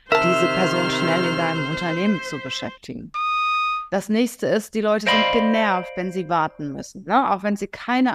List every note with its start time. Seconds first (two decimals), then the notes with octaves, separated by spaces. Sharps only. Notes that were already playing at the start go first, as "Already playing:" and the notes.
0.12 C3 D#3 A#4 C5 E5 A5 F6
3.15 D#6
5.07 C5 D5 D#5 F5 B5 C6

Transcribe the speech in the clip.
diese Person schnell in deinem Unternehmen zu beschäftigen. Das nächste ist, die Leute sind genervt, wenn sie warten müssen. Ne? Auch wenn sie keine